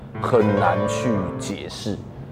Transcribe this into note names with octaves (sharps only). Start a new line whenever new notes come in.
A2
A#4
A2 B4
C5
C#5
A2 D5
A3
C3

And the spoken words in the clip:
很难去解释，